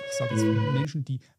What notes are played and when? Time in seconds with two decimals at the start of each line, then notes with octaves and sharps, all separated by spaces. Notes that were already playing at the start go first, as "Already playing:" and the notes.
Already playing: C#5
0.30 A2 B4